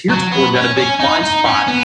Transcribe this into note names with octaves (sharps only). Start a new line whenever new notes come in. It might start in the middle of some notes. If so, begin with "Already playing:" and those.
F#3
B3
C#4
C#4
D#4
D#4
C#4
B3